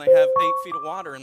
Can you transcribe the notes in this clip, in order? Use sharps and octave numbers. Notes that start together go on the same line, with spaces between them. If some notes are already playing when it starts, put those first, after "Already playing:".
C5
C#6
D6